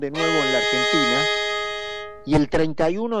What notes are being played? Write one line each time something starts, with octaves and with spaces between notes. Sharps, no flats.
G#4 D#5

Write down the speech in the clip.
de nuevo en la Argentina y el 31